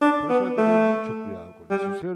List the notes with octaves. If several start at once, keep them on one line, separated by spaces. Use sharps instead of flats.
D4
B3
A3
G3